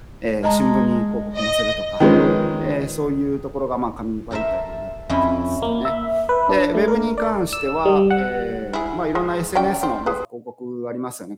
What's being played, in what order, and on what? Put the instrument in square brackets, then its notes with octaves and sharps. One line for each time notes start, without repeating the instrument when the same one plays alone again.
[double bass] G#3 [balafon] D#5 A5 A#5
[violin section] D#5
[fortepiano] D#3 F3 G#3 C#4 B4
[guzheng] G4 A4 A#4 C5 E5
F2 C#4 E4 D#5 G5 B5
[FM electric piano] A#3
E5
B4
D4
A3
A#4
D5
E6
G3
F#5
[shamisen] E4 G#4
G#3
C#4 D5 G5
C4
G#4 B4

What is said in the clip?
え、新聞に広告載せるとか、え、そういうところが、まあ、紙媒体になってきますかね。で、ウェブに関しては、えー、まあ、いろんな SNS の、まず広告ありますよね。